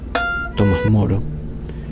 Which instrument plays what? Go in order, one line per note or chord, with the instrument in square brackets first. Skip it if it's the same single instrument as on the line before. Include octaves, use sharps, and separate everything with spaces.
[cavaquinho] F5
[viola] B4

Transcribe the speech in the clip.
Tomás Moro,